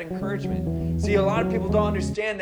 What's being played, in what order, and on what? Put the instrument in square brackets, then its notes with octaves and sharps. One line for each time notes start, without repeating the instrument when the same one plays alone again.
[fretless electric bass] F#3
C#3 G#3
F#3
E2
E3
E2
G#3
C#3 F#3
E3
E2 F#3
E2 G#3
C#3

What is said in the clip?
encouragement. See, a lot of people don't understand